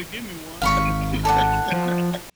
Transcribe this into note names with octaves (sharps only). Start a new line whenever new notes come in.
G#1 F5 B5 C#6
A4 D5 F#5
F3